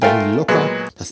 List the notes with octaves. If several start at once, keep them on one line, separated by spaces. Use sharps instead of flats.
A3 F4 A#4 F5 G5 G#5
A#2 F#3 G#3 B3